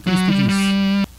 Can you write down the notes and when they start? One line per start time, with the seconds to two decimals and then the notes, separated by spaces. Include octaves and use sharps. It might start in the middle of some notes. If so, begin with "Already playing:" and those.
0.07 F#3
0.28 G3
0.49 G3